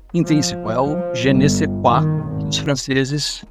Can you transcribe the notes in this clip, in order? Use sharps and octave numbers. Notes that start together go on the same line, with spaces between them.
F3
F3
G1
D#3
G#1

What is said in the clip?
intrínseco. É o je ne sais quoi, que os franceses,